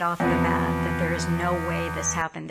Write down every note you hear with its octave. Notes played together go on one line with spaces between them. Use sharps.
E2 C3 F3 B3